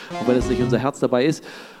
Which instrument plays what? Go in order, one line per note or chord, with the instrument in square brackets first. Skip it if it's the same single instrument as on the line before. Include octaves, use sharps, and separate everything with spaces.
[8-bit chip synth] F3 F4 F5
A#3 C#4
[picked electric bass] G#1 [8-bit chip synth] G#3 F#4
[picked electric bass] C3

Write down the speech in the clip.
auch wenn das nicht unser Herz dabei ist.